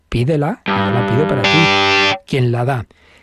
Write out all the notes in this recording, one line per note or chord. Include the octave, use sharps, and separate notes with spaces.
G2
D4 G4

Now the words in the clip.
Pídela y yo la pido para ti. Quien la da.